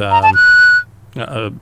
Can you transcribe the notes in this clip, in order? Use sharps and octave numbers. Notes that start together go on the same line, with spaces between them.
A#5
A5
F#6